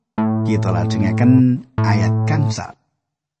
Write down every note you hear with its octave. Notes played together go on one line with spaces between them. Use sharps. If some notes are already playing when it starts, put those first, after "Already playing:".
A2
A2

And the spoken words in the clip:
Kita lajengaken ayat kangsa